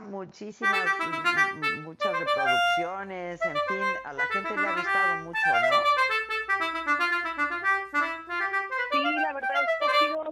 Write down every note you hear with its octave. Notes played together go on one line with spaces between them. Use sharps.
G4
A4
G4
E4
E4
F4
G4
A4
D5
C5
D5
G5
F5
E5
D5
C5
C5
B4
A4
E4
D4
E4
F4
G4
A5
G5
F5
E5
D5
D5
C5
A4
A4
G4
E4
E4
D4
F4
F4
E4
D4
F4
G4
D4
E4
F4
G4
G4
C5
B4
D5
F5
G5
G5
F5
E5
D5
C5
D5